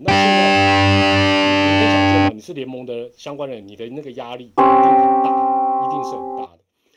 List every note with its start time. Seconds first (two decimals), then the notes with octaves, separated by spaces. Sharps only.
0.08 D4 G4
4.58 C4 C#4 G4